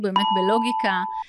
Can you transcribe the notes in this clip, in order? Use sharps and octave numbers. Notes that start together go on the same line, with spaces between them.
A5 B5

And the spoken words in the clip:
באמת בלוגיקה